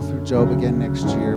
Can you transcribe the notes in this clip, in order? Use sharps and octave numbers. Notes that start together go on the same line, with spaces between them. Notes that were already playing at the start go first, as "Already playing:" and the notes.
Already playing: F#2 D3 A3
D2 C#3 F#3 C#4 F#4
G#2 E3 A3 C#4 F#4